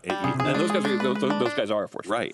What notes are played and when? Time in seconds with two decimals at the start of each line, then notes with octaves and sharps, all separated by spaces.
0.10 G3
0.24 C3 G#4
0.34 C3
0.40 D3 G#4
0.54 G#3 D4
0.70 G#4
0.85 D4
1.00 B4
1.15 B4
1.30 D4
1.46 D4